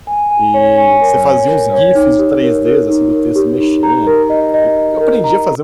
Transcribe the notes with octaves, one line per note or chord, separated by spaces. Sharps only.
G#5
G#5
C#5
G#5
A#4
C#5
A#4
C#5
D#4
G4
A#4
A#4
D#4
A#4
G4
D#4
A#5
A#4
D#5
D#5
D#5
A#4
A#5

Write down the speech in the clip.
E você não, fazia uns GIFs de 3Ds, assim, do texto mexendo. Eu aprendi a fazer